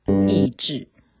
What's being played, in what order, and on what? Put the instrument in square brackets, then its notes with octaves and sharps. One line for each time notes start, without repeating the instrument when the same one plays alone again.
[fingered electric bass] G2 [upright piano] G3